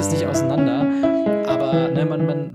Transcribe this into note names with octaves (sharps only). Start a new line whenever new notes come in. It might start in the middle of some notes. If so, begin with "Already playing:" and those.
Already playing: G2
E3
E4
C#4
C#4
E4
G#3
E4
E3
E3
E3